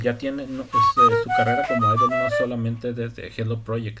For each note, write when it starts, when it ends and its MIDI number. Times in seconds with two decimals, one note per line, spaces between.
0.74 0.90 85
0.97 1.10 87
1.10 1.22 70
1.28 1.45 78
1.46 1.68 78
1.68 1.80 76
1.80 1.93 87
1.96 2.09 86
2.10 2.28 76
2.31 2.42 74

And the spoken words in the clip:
Ya tiene no, pues, eh, su carrera como Idol no solamente desde Hello Project.